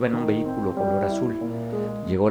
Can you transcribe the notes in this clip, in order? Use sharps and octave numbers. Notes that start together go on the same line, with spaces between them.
D#3
C4
G3
E4
A#2
G#3